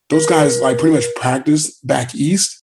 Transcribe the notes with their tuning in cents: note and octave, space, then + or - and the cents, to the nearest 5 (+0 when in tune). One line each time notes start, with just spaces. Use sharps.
A#4 +40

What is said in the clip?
Those guys like pretty much practiced back east.